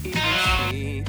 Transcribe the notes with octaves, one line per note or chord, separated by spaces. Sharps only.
D#4
F4
F#3